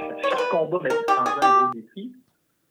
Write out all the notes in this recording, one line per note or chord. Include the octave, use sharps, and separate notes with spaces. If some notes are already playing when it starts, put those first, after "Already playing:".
Already playing: D#3 G3 A#3
C#5
C5
B4
A#4
G4
G#4
G4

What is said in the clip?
Chaque combat dans un gros défi.